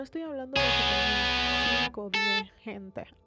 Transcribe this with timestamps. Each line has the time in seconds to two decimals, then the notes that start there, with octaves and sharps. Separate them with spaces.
0.56 C2 B3 G#4 C#5
2.15 A4